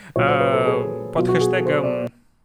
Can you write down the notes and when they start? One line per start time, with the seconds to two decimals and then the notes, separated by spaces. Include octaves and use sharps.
0.16 A#2 F#3 C#5
0.28 C5
0.40 B4
0.53 A4
0.66 G#4
1.16 B2 F#3 F4
1.29 F#4
1.40 G#4
1.54 A4
1.66 C5
1.84 D5